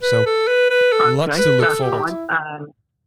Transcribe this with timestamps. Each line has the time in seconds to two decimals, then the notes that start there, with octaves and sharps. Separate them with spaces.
0.02 B4
0.26 A4
0.47 B4
0.70 B4
0.93 A4
1.38 B4
1.60 A4
1.82 G4
2.05 E4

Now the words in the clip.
So, lots to look forward. Um,